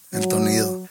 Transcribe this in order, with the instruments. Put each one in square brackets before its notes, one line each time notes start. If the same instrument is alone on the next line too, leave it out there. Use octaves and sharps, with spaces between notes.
[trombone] F#3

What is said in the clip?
El tonido.